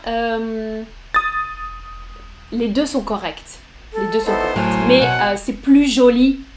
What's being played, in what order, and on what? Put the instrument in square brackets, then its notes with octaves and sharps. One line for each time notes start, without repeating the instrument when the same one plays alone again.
[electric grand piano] D#6 A6
[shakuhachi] A4
[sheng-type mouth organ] B3 D#4 E4 [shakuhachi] A4 [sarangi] C5
[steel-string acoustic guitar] A2 F#3 [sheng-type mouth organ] A#4 C#5 G5 [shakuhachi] G#5
[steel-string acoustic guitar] B2 [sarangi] F#5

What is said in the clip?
Euh, les deux sont corrects. Les deux sont corrects. Mais euh, c'est plus joli